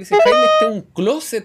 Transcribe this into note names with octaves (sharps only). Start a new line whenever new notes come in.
G#4
E5
B4
D#5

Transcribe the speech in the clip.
dice, Jaime, este es un closet,